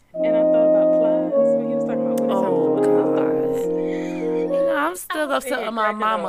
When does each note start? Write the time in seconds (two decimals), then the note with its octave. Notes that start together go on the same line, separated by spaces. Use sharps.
0.16 F3 C4 D#4 D#5
1.31 D#3 A#3 C#4 C#5
1.59 C#5
1.89 C5
2.46 C#3 F3 C4 D#4 A#4
2.75 G#4
3.03 A#4
3.61 F3 C4 D#4
4.19 A#4
4.48 C#5